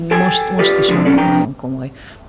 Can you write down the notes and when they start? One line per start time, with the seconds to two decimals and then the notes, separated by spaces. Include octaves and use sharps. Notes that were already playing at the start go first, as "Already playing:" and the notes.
0.11 A4 G5 G#5
0.59 F4 G4 B4 D5
0.88 G#2 D3 E3 F3 G#3 D4
1.05 C#3 F#3 C#4 A4 D5
1.18 F3 D4 B4 G5 A#5